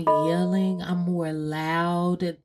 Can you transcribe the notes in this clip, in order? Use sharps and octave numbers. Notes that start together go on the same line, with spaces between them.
A4 D#5 B5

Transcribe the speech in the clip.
yelling, I'm more loud,